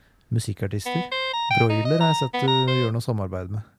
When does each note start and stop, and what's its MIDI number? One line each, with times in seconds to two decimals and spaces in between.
0.85 1.04 59
1.12 1.31 72
1.33 1.49 82
1.50 1.63 79
1.70 1.85 63
1.85 1.96 75
2.00 2.23 82
2.33 2.46 59
2.47 2.62 82
2.68 2.85 72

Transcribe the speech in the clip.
musikkartister. Broiler har jeg sett du gjør noe samarbeid med.